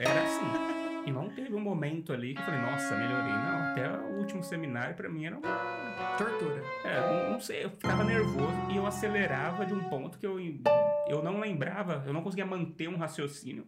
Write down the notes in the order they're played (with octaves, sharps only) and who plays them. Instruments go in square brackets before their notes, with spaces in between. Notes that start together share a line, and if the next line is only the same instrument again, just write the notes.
[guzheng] C#4 A#5 [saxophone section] E4 [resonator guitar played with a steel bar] D#5
[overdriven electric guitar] C#4 [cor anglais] F5
[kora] A#2 F#3 D4 [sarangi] B4
[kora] F#3 D4 [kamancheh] F#4
[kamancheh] A4 [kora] F#5
[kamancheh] C5
[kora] B2 E3 F3 [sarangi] C5 [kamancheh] D#5 G5
[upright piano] A#1 F2 [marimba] C3 G3 F6 [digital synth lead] C6
[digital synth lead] F#4
[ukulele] D5 A5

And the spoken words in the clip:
Era assim. e não teve um momento ali que eu falei, nossa, melhorei. Não, até o último seminário para mim era uma Tortura. É, não, sei, eu ficava nervoso e eu acelerava de um ponto que eu, eu não lembrava, eu não conseguia manter um raciocínio.